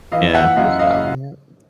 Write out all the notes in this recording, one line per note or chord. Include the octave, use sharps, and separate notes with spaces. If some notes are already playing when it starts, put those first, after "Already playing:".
E3 D#5 F5
E5 F#5
F#2 D#5 F5
D#5 F5